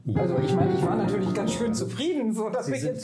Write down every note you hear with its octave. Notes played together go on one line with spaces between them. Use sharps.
C3 G#4
G4
C3
G4
C3
F#4
A#1 F4
A#1
A#1
F1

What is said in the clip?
Mhm. Also ich meine, ich war natürlich ganz schön also, zufrieden, so dass Sie ich jetzt